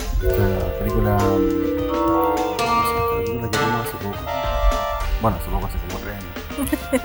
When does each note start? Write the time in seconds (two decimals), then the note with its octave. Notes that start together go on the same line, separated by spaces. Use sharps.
0.21 F#4 A#4 C5 E5
0.88 C6
1.18 D4 E4 A#4
1.62 B4
1.89 D#4 E4 D5 A#5 C#6
2.13 A4 B4 F#5 A5 A#5
2.59 A#3
3.53 D3 D4
4.26 D5 E5 F5 A5 A#5 D6